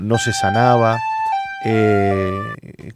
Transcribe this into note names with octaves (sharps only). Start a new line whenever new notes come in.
G5
G5
A5
G5
F5
D5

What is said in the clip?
no se sanaba. Eh,